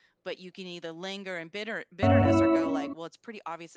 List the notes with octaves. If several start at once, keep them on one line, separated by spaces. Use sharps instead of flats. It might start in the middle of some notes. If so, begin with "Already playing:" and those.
G2 A#3 C#4 C#5 E5 F#5
E4 C#5 E5 B5
C#4